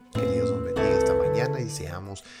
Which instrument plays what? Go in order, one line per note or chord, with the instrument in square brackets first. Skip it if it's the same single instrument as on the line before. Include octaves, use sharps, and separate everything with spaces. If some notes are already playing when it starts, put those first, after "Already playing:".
[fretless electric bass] A2 A#3 C#4 [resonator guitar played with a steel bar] C4 [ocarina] B4
[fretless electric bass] C2 C4 [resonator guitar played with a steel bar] C#3 A3 E4
[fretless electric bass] D3